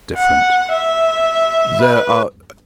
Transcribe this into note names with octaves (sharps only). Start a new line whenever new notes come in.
F#5
E5
B4